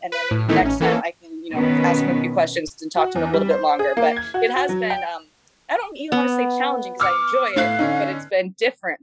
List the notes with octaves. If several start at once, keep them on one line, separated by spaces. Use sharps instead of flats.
B4
A2
D#3 E3 A3 B3 D#4 E4
A1 C#4
E3 A#3 C#4 A4
B2 D#3 B3 C#4 B4
F#4
E2
G3
C5
G#4
A#3
G#6
F#4
F#4
F#3
G5
B3
D6 E6 F6 C#7
A2 F5 F#6 C7
D3 C#4 D#4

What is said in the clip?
And then maybe next time I can, you know, ask him a few questions and talk to him a little bit longer. But it has been um I don't even want to say challenging because I enjoy it, but it's been different